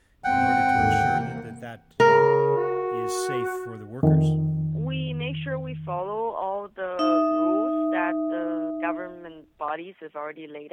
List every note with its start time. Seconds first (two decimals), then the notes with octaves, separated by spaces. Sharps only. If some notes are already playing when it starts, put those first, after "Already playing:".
0.24 G#1 F#2 C4 F#5 G5
0.73 D#2 G#2 D3
1.10 C3 E3 A#3
2.00 C#3 A#4
2.56 F#4
4.03 F2 D#3
6.99 D#4 E5